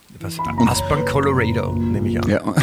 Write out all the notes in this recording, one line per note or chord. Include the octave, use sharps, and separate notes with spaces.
E3
B5
F#1
A#5
F#1
C#5
F#1 B4
F#2
F#1
A#1
A#1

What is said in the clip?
Was? Aspern, Colorado, nehme ich an. Ja,